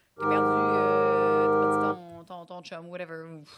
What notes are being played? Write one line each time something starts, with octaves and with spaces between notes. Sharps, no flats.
G#2 D#3 G4 A#4